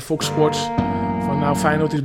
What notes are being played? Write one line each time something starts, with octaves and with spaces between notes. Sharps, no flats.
G2 D3 A#3
A1 F#2 B3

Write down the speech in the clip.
Fox Sports van nou, Feyenoord is